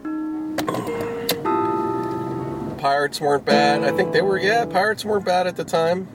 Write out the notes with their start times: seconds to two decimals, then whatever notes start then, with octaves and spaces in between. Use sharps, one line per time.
0.05 D#4
0.88 A#4
1.45 E4 F4 G4 A5 D#6 E6
3.49 D3 E3 A3 E4 A4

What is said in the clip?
Pirates weren't bad. I think they were, yeah, Pirates weren't bad at the time.